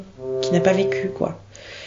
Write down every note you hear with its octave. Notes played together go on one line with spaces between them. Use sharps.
C3